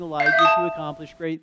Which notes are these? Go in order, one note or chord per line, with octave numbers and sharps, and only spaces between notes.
F5
G6
E5
D#6
A5